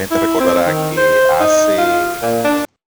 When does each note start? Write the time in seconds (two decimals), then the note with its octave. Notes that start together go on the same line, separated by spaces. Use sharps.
0.11 E4
0.40 C4
0.66 D#3
0.97 C5
1.40 D#4
1.78 F4
2.22 A#2
2.45 D4